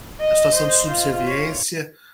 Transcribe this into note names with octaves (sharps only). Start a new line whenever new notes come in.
D#5
C5
F4
C#5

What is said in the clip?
A situação de subserviência,